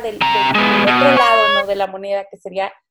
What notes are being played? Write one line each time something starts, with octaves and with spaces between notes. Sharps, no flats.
C3 A#5
G#3 B3
B2
C#5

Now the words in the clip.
del, del, del, otro lado, ¿no? De la moneda, que sería